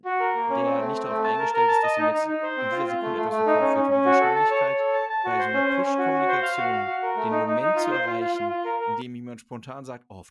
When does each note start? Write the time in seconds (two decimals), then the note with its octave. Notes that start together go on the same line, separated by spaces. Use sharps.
0.05 F#4
0.20 A#4
0.35 A#3
0.50 C#4
0.65 C4
0.79 A3
0.95 C4
1.09 A3
1.24 A5
1.38 A#4
1.53 A#4
1.68 A5
1.83 D#5
1.98 D#4
2.12 D#4
2.28 D#4
2.43 C5
2.57 C4
2.72 F4
2.86 F4
3.02 A3
3.16 A3
3.31 A3
3.46 D#4
3.61 C#4
3.76 C#4
3.90 C#4
4.05 F#4
4.21 A4
4.36 A5
4.50 C#5
4.65 C#5
4.79 A4
4.94 A5
5.09 A5
5.24 F#4
5.39 C5
5.53 C#4
5.68 C#4
5.83 C#4
5.98 F#4
6.13 F#4
6.28 C5
6.43 F5
6.58 F#4
6.72 F5
6.87 F#4
7.03 A#4
7.16 A3
7.31 D#4
7.47 D#4
7.61 D#4
7.76 F4
7.91 C5
8.06 F4
8.20 F4
8.36 F4
8.50 F4
8.65 A#4
8.80 A#4